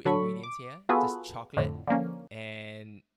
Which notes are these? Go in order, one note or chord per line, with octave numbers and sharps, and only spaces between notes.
D3 F#3 A4 B5 C#6
D6
B3 F4 F#4 G#4 A4 B4
F2 A2 D3
D3 F3 A#3 C#4